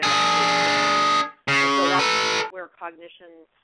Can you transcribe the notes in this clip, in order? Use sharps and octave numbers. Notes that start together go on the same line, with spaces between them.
D4 G#4
C#3
A4 B4